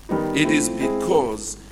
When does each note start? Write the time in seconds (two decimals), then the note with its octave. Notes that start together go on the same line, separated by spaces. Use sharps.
0.09 D#3 G3 B3 D#4
0.44 F3 A3 C4 E4
0.81 G#3 C4 E4 G#4